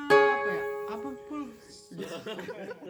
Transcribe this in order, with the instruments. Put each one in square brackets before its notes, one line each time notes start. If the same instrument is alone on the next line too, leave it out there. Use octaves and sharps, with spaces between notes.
[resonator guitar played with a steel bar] G#4 C#5